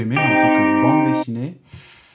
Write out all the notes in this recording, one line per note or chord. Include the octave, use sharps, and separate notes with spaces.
C4 D#4 G4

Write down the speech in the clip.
aimé, mais en tant que bande dessinée,